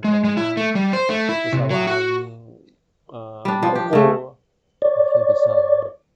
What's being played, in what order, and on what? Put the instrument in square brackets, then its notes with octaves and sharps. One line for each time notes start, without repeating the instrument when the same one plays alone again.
[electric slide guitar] G#3
G#3
E4
A3
G3
C5
A3
E4
C3
F#3
F#4
[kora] G3 D4
F3
G4
C#3 A3
[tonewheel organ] C#5 D5